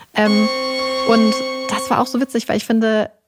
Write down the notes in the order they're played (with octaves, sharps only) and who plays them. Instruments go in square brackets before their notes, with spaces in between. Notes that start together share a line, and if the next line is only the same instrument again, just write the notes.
[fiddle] C4 C#6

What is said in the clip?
Ähm, und das war auch so witzig, weil ich finde,